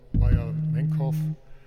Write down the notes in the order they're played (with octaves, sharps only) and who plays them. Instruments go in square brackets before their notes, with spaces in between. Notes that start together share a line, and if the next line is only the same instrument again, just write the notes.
[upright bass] G1
D#3